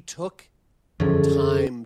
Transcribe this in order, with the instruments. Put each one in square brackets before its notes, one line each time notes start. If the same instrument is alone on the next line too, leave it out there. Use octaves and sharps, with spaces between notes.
[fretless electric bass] F#2 D3 F3 [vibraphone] C#4 G#4 A4